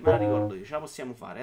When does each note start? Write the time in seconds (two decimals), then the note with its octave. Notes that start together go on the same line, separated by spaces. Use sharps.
0.07 F#2
0.12 A#2
0.18 G#2